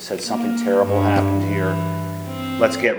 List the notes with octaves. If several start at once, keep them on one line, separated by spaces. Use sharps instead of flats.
A#3
G2
E3
C4